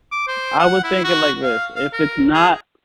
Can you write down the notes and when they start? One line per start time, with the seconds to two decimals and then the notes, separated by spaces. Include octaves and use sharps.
0.12 D6
0.28 C5
0.59 F#5
0.83 E4
1.04 F#4
1.43 F5
1.76 F5
1.93 A#4
2.34 G#4